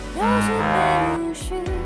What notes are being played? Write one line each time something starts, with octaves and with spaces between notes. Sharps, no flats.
G#2
D#2